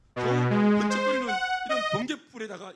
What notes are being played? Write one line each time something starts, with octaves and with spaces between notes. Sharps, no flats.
B2
G#3
C5
F#5
D#5